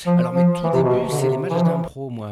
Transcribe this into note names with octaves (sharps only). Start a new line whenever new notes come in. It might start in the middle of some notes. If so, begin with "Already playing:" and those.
F3
F3
E3
C3
B2
D3
C3
E3
F3
E3